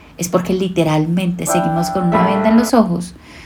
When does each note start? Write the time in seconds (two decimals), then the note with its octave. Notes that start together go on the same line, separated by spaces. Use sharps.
1.47 D4 E4 G5
2.12 A#1 A3 A4 E5 B5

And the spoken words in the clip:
es porque literalmente seguimos con una venda en los ojos